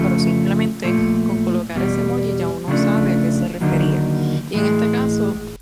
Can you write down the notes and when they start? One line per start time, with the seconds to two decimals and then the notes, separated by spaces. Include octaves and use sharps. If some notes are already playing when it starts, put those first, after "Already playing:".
Already playing: F2 C#3 F3 A3
0.83 A#2 F3 A3
1.75 E2 B2 G3
2.68 C#3 F3 A3 D4
3.60 D#2 D3 F#3 A#3 D#4
4.54 A2 E3 G#3